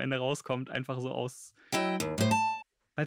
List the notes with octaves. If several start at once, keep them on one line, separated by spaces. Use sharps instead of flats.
F#3 E4 D#5 G5
D#2
A2 C5
A5